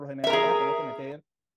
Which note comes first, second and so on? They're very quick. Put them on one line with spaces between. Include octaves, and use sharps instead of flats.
E5 A#4 A#5 G#4